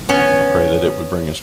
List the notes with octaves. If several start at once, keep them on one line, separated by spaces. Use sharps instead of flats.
B3 C#4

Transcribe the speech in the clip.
I pray that it would bring us